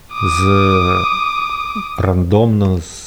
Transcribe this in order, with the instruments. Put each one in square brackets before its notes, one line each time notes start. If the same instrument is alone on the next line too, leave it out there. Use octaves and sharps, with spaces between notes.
[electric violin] D6 D#6